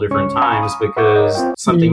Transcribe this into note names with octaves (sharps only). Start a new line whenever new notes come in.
C#2 G#2 C#4 C#5 C#6
F5 G#5 A#5 B5 C#6 D#6
D#6
B4 E5 F#5 C#6 D6 G6
A#4 C#5 D#5
C4 F4 G5